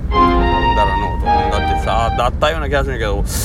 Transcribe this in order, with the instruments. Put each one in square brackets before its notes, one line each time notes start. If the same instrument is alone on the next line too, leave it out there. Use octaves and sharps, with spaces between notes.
[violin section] C4 F4 G#4 C6
A#5
A#3 D#4 G4 G#5
G5
G5